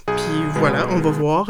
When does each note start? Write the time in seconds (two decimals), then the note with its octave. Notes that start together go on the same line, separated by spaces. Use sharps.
0.08 B1 G#4
0.56 B2 G#3 B3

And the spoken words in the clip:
Puis voilà, on va voir.